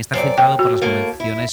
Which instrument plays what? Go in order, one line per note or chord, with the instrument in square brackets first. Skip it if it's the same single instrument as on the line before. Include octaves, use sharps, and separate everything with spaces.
[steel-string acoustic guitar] F#2 C4 D5
[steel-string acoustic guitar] D#2 [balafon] G5
[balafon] F#4
[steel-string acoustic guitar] A2 A3 A#3
E4